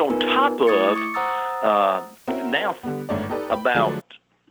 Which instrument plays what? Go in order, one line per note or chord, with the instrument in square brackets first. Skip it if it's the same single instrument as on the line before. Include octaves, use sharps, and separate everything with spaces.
[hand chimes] B3 D#4 F4 A#4 B4 G#5
A3 E4 D#6 G#6 A6 C#7
C#6 D6 C#7
C5 F#5 A#5 D#6 E6 A6
[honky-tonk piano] C4 C#4 E4 F#4 A#4
D3 G3 B3
G1 G#2 A3 D4 C#5 D5
D#4 G4 A4 B4 D5
G5 B5
D3 F3 F#3 G#3 A3 D4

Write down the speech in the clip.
on top of uh, now about